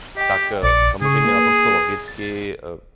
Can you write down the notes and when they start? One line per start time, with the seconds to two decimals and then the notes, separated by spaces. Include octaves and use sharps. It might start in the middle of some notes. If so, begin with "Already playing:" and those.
0.17 G4 D#5 G5
0.63 A#1 D5 C#7
1.01 C#3 G#4 C#6
1.25 A#3 B4
2.08 A6